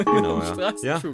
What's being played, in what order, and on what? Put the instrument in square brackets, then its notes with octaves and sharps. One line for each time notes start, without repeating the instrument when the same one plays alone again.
[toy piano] D#4 G#4 G#5 C#6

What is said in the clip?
Genau, einem ja. Straßenschuh ja.